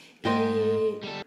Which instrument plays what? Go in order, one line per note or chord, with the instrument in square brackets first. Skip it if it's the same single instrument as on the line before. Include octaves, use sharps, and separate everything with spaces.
[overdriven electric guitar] G#2 [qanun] C5 D#5 G5
[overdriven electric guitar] G3 A4